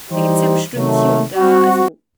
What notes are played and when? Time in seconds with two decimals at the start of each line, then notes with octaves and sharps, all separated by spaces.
0.10 E3 G3 D#4 G4 C5
0.73 C3 D#3 F#3 A3
1.35 G3 C4 F#4